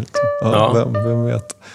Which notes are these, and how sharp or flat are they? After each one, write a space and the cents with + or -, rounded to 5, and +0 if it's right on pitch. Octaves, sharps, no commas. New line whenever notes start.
D5 -25
D5 +35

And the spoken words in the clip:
Liksom. Ja, ja. Vem, vem vet?